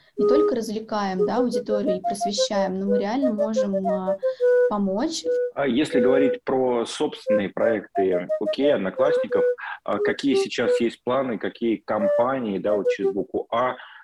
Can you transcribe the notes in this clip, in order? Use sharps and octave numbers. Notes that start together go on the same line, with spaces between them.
G#4
G#4
B4
B4
C5
D#5
F5
F5
C5
D5
B4
D#5
D5
C5
D5
F5
D#5
D5
C5
B4
B4
B4
C5
D5
F5
D#5
D#5
D#5
D5
C5
B4
C5
B4
G#4
G4
B4
D5
D#5
B4
G4